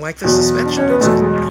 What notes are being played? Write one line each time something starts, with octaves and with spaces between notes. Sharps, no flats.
E2 B2 F#3
D4
C#4
B3
E2 B2 F#3 A3
G#3